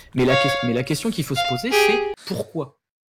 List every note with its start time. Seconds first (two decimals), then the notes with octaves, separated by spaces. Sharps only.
0.29 C#5 F5
1.36 F5
1.71 G4 G#4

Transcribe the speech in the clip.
Mais la, que- mais la question qu'il faut se poser, c'est pourquoi?